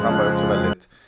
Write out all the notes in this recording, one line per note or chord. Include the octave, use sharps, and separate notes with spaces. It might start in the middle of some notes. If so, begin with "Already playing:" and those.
Already playing: F2 C#3 F3 G#3 F#6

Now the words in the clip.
Han var ju också väldigt